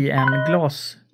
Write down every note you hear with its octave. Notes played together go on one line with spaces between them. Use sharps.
D#5 B5 C6 F#6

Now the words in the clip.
i en glas